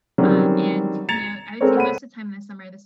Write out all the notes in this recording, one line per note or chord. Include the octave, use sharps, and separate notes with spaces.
D3 D#3 F#3 G3 C4 C#4
A#5 G#6 A6 C#7 F7
G#3 C4 A4 A#4 C5 C#5
F#5 B5 D#7